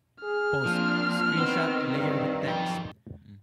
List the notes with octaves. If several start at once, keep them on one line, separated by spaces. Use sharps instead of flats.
G#4 F6
A#2 F3 A#3 C4 D4
D#3 B3 C4
G2
F#2 F3 G5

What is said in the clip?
post. Screenshot, layer with text.